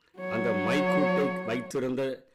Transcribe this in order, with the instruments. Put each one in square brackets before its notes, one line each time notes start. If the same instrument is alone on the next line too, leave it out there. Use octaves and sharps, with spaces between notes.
[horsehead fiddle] F#3 C#5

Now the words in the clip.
அந்த மைக்கூட்டை வைத்திருந்த